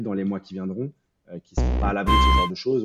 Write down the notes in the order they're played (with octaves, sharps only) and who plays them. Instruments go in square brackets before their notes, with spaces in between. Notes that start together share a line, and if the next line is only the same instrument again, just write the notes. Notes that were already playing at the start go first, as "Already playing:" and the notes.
[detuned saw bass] B1
[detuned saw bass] C2 [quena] C6